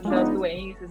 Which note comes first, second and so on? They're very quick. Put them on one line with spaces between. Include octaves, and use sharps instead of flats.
G#3 F4 D4 B3 D#4